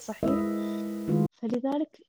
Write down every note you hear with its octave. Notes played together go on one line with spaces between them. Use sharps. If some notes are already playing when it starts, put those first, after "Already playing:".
G#3 E4 A#4 B4 D#5 E5
D#3 G#3 A3 D#4 F4 B4